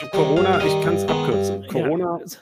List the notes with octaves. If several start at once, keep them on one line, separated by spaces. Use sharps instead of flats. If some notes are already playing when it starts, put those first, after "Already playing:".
Already playing: D#5
D#3 G3
G2 F5
F5
D#3 G3 D#5
G2
D#3 G#3 B3
G2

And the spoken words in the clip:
Also Corona, ich kann es abkürzen. Corona ja.